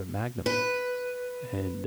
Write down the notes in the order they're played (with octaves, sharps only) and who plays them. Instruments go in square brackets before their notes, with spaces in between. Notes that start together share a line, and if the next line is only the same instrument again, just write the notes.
[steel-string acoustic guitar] B4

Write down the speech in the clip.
at Magnum, and